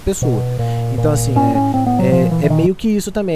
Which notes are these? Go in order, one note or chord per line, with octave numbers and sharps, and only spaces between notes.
B2
A#2
A#2
A2 C#4
C#4
A2 C4
B3
F#3
A#2 F3
E3
E3
A#2 D#3